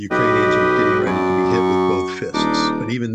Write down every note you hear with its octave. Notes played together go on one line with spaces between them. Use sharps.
B1 G4 B4 D#5
F#2 D5
C#6
D#1 D4 D#4 D6